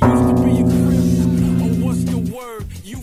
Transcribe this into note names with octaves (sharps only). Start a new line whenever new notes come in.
A#1 F2 B2